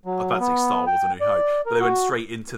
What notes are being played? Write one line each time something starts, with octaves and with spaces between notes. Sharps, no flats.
F#3
B3
G5
D5
A#4
F#4